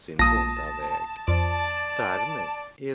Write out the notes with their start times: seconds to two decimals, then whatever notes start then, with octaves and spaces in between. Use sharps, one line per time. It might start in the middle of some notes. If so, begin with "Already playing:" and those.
0.19 A#1 A5 D#6 A#6
1.28 F2 D5